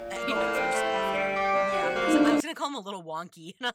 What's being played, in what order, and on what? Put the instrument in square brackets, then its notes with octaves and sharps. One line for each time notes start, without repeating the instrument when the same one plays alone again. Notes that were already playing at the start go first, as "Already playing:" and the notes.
Already playing: [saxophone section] A#2
A#3
[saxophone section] A2 [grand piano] D5
[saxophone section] C4
A3
G3
G3
G4
[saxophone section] C3 [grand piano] D5
[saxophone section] F#4
[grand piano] C5
[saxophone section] A#3
[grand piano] D#4
[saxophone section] D3 [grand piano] D4